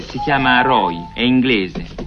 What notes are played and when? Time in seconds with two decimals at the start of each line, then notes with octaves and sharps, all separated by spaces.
0.17 G#5
0.29 F5
0.41 A5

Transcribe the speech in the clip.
Si chiama Roy, è inglese.